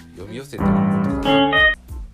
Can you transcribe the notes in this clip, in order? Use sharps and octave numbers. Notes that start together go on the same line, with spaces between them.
A1 G2 G3
C#3
D3 C#4 C7
D#5